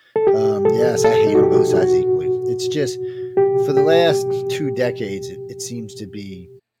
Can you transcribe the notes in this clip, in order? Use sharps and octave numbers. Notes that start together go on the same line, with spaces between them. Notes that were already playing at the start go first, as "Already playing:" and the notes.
A4
G4
A4
A4
D#4
F#4
G4
F#4
G4
G4